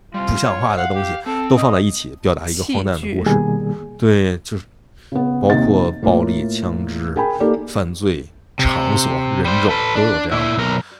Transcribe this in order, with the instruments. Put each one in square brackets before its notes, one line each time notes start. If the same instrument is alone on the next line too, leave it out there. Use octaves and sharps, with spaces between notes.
[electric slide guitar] C3 G3 [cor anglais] F4
[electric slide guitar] C#5
[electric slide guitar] F5 [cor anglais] F#5
[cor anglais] G4
[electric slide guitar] C4 [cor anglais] A4
[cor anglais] D#5
[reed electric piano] B2 D#3 G3 A#3 G#4 G#5
[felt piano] C#3 B3
D#2 C3 D#4 D#5 A6
A2 A#3 F4
G#4 A#4 G5 G#5 B5
A#3 D#4 G4 A4 A#4 D5
[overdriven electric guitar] C3
G3 C5
A4 B4
D4
A#2 E4
B1 A#4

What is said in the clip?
不像话的东西都放在一起，表达一个荒诞的故事。对，就是包括暴力、枪支、犯罪场所、人种都有这样的